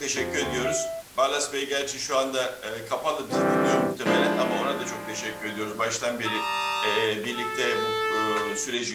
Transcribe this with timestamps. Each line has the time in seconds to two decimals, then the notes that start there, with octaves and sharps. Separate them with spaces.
0.16 F2
0.41 D2
0.64 E5
3.31 F2 D3 E3 G3 C4
4.06 F3 G#3 D4 E4 F4 C5
6.27 G3 A5 A#5 D#6
7.29 A4